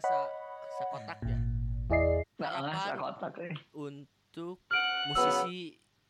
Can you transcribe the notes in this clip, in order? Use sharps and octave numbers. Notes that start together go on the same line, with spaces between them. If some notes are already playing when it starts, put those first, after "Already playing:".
C#5 D#5 F#5 B5
G#1 A#2
E2 E4 G#4 D5 D#5 C7
F#5 F6 F#6 D7
C#3 F#3 B3 E6